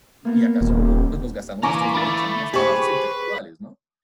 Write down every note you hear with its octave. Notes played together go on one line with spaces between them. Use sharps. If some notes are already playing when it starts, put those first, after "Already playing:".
A#3 B3 A#4
D#1
G4
E3 F4 A#4 G#5 C#6 D6
A3 B5 D6 A6
G4 G#4 B4 C5 C#6